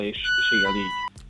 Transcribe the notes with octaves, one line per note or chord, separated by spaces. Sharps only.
F#6
B5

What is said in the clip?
és, és igen, így.